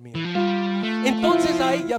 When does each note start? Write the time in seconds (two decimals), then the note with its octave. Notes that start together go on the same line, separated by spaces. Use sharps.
0.15 E3
0.25 F3
0.35 G3 F4
0.83 A3
1.22 F4
1.30 F3 E4